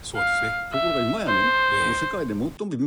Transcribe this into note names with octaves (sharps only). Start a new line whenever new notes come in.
F5
E5
C5